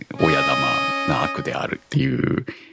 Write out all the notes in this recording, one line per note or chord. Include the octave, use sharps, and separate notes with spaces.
C#4 D#5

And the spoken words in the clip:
親玉な悪であるっていう